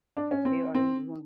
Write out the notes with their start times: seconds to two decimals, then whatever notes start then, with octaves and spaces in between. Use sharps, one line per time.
0.17 D4
0.31 C#4
0.45 C4
0.75 C4